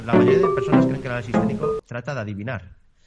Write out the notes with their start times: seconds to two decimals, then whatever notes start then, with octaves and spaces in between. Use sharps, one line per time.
0.13 A2 F#3 A#3 D4 F#4
0.28 G4
0.43 G#4
0.72 C3 E3 G3 C4
1.34 A2 F3 G#3
1.63 A4